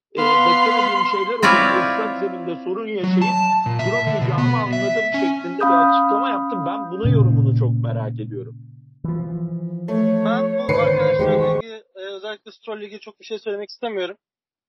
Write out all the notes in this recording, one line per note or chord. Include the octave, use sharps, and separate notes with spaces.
B3 F5 C6
C4 E4 F4 C#5 D5
F#3
A5
A#2
E5
D3
B2
B3
E5
C#4
C#4 F5 B5 D#6 G6
A#2 C#3
E3 F3
A3 C#5
G#2 D3 D#3 B4 C5 C7 C#7
E2 D#3 G#3 G4
C#6